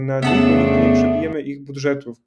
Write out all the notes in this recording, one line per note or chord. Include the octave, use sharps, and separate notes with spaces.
F2 C#3 A3 B3 D4 E5 F#5 A5